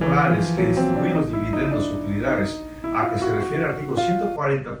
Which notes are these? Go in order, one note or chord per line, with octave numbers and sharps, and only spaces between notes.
E3
F3
F#3
C4
D4
D#4
E4
D#4
D4
D#4
E4
F4
F#4
F#4
F4